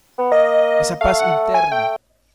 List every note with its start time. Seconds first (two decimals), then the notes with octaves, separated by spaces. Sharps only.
0.18 B3
0.32 A#3 D#5
1.01 A3 F5
1.19 F#5
1.54 G#5
1.71 A3 G5